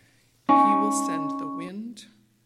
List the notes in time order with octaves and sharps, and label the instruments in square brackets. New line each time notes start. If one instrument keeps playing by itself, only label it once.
[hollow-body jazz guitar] C#4 D#4 [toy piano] G#5 [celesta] C#6